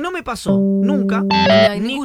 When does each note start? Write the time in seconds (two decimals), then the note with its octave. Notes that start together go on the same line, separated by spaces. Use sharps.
0.48 G3
1.31 F2 A5
1.46 C#5 E5